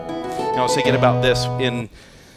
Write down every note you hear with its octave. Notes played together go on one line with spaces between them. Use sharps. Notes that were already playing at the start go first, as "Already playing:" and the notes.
Already playing: E2 E3 B3
E4
F#4
A4
A4
B4
E2 B2 B3